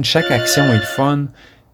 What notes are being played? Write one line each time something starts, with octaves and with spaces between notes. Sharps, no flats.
F4 C#5 D#5 F6 F#6 A6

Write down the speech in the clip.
Chaque action est le fun.